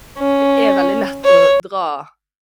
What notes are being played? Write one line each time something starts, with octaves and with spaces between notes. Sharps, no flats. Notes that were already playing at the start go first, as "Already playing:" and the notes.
C#4
C#5